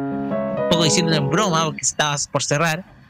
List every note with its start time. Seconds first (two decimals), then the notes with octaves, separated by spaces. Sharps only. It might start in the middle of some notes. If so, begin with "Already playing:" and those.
Already playing: C#3
0.11 C#2
0.31 C#2 C#5 E5
0.51 C#2
0.57 B4 D#5
0.71 C#2
0.85 G#4 B4
0.91 C#2
1.11 F#3 G#4 B4
1.31 F#3
1.38 F#4 A#4
1.51 C#2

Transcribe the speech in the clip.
un poco diciéndolo en broma, porque estabas por cerrar.